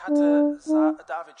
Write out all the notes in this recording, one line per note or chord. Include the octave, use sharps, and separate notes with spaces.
D4
D#4